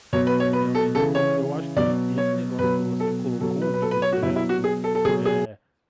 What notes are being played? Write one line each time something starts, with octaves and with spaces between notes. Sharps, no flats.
B2 F#3 C#5
B4
C#5
B4
A4
C#3 E3 A4
C#5
B2 F#3 D5
C#5
B2 F#3 B4
A4
B2 F#3 A4
B4
B4
A4
B4
C#5
F#4
B2 F#3 E4
E4
F#4
G#4
A4
A4
B2 F#3 G#4
G#4